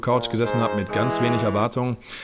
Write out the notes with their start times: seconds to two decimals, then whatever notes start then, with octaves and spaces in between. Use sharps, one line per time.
0.10 A#2
0.44 G#2 C5
0.90 E3 G#3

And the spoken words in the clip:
Couch gesessen habe, mit ganz wenig Erwartungen,